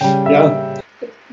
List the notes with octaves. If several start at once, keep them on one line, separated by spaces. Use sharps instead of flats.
C#3 G3 G5
E5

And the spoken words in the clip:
ja,